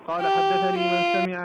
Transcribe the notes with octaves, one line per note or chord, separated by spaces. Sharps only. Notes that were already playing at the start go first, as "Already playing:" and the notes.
G4
F4